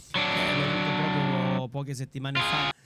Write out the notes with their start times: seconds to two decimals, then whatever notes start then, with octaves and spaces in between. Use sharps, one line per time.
0.16 F#3 D4
2.37 F4 G#4